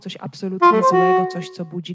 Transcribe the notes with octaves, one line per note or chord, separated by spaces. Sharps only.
F4
A3
C5
F#4